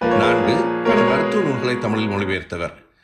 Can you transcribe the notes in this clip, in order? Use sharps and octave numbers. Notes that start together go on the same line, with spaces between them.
A#2 F3 A#3 B4
C#5
G#4 B4
A#2 F3 A#3
B2 G#3 A#4 C#5
A#4 C#5
G#4 B4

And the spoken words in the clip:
நான்கு பல மருத்துவ நூல்களை தமிழில் மொழிபெயர்த்தவர்.